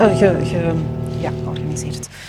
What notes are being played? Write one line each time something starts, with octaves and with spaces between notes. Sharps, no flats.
D#1 B1 E5 G#5